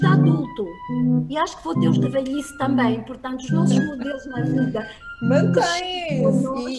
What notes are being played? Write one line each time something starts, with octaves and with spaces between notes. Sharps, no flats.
D3 F3 B3 G6
D6
B5
B5
D#3 B3
C3 D#3 G3 B3 C6
D#6
F6
B2 B3
D3 G3 C4 G6
G#6
F6
G6
G6
C3 D#3 B3 G#6
G6
G6
F6
C3 F3 C4
D#3 G3 B3